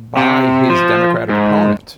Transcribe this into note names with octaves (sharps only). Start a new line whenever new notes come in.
C3
F3
G#2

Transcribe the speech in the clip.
by his Democratic opponent.